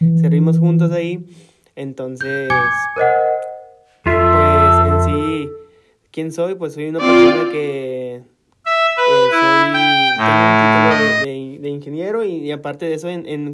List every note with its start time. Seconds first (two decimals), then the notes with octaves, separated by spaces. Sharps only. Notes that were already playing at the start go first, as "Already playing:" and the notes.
0.01 E3
2.21 G6
2.50 G#5 D6 G#6 C#7
2.96 A#4 C5 D#5 F#5
4.06 F2 F4 A4 E5
7.00 C4 F4 D5
8.66 E5
8.97 B4
9.31 E4
9.74 G5
10.17 A2
10.89 D#5